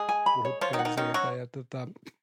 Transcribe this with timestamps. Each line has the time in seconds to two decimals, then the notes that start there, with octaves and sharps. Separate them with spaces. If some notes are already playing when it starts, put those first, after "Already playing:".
Already playing: G#3 G#4
0.09 G#5
0.26 B5
0.45 C#5
0.61 F3 F4 C#5
0.73 D#3 D#4
0.79 F#5
0.85 D#3 D#4
0.97 D#3 C#4 D#4
1.14 F#3 F#4 C#5